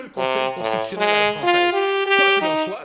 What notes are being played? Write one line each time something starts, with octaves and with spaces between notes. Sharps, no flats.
C3
A2
G#3
F4
G4
G4
D#4